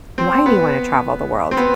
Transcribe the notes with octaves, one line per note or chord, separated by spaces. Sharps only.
C4
B3
C4
B3